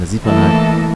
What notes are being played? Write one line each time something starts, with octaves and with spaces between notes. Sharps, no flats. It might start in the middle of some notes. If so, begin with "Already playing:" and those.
E3 A3 A#3 E4 A4 D#5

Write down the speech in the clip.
Da sieht man halt,